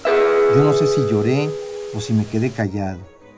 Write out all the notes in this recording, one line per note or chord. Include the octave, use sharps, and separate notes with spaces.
G#4 B4 E5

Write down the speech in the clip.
Yo no sé si lloré o si me quedé callado,